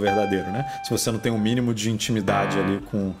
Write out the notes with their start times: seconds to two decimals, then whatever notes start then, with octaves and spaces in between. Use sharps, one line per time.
0.07 G5
2.28 G1